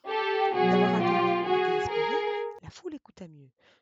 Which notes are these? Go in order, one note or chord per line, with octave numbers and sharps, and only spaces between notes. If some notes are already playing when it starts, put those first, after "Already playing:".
G4 A4
B2 F#3 F#4 G#4
F4 G4
F#4 G#4
G#4 A#4